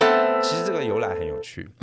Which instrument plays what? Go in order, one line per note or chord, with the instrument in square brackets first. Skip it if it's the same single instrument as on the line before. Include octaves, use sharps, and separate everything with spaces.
[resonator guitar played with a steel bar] A3 B3 C4 A4 E5